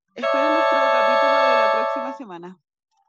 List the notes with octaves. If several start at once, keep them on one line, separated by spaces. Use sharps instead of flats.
C#5 D5 E5 A5